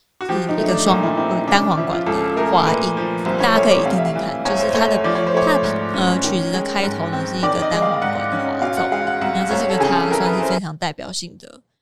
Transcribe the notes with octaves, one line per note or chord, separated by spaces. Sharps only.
F#4
F3 G4
D#4
A3
D#4
D4
A#2 D#4
E4
C4 E4
D#4
C#3 D4
D4
F3 E4
F4
C#2 A4
A3 A#4
A#2 B4
F3
C2 C5
C#5
A3 C#5
D5
C3 F5
E5
F5
E3
E2 C#5
C5
A3 C#5
F3 D5
C#5
C5
A3 C#5
G#2
C#4
D#3
G#3
G#2
C4
D#3 D5
D#5
G#3
F5
G#2 F#5
C#4
B2 F5
F#5
G#3 F5
F#5
C2 F#5
C2 C#5
A4
C#3 G#4
A4
E3 A#4
B4
C5